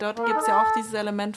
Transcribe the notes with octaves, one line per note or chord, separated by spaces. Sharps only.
A#3
A#4
A4
D#4
A4